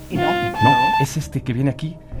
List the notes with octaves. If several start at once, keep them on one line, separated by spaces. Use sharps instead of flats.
F4
A5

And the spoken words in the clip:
Y no. No, No. es este que viene aquí